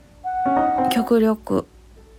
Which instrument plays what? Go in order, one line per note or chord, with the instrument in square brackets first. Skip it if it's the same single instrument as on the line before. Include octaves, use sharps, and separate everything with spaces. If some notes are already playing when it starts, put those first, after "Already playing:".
[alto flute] F#5
[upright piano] C#4
D#4
C4